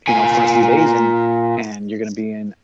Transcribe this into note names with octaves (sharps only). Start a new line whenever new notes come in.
A#2 G#5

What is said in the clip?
you know, for a few days and, and you're going to be in